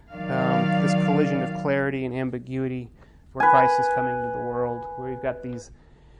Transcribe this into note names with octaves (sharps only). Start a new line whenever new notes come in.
D#3 F#3 D5 F5
B4 G#5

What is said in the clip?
um, this collision of clarity and ambiguity, where Christ is coming to the world, where we've got these